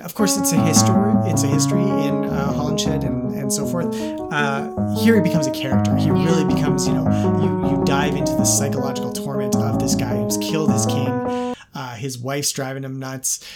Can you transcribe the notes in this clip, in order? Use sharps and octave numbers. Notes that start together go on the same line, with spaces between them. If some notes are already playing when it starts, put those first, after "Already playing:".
C#4
C#4
A2
A2
A2
A2
C#3
C#3
G#3
C#4
G#3
D#2
B2
G#3
C#2
B2
G#3
G#3
B2
A3
D#4
F#4
A3
F#4
G#2
A3
D#4
D#4
D#4
G#2
G#1
F#3
F#3
G#1
F#3
G#1
G#2
F#3
F#3
A1
F#3
A1
D#4
A2
G#3
B3
G#3
G#3
G#3
A2
A1
A2
G#3
D#4
G#3
A2
B3
B3
B3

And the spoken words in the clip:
of course it's a history it's a history in uh, Mm-hmm. Holinshed and and so forth. Uh, here he becomes a character. He Yeah. really becomes you know you you dive into the psychological torment of this guy who's killed his king. Uh, his wife's driving him nuts.